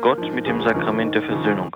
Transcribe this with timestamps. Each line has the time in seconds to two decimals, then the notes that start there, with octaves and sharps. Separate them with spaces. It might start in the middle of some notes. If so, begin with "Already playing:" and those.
Already playing: A#3
0.18 G#2 F3
0.46 C#2 C#3 F3 G#4
0.61 G#4
0.74 D#2 C#3 F3 A#4
1.02 G#2 D#3
1.30 D#2 C#3 F3 G#4
1.44 G#4